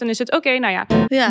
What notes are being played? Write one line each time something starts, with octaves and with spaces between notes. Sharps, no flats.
D#2 B2 D#3 F3 F#3 A3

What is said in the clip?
En is het oké, nou ja, Ja.